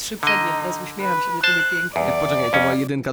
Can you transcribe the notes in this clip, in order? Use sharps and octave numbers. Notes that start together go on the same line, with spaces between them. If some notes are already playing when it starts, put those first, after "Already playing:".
D3 D#4 D#5
B4
C5 A5 F#6
E2 D5
F2 C#4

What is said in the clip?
Trzy przednie, teraz uśmiecham się do ciebie pięknie. Poczekaj, to była jedynka,